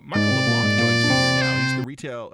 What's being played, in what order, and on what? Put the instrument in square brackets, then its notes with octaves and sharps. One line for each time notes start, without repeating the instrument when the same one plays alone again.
[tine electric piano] G#2 G#3 [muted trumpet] D5
[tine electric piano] C3 C4
A#2 A#3
G#2 G#3
A#2 A#3
D4
C3 C4
[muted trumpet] C5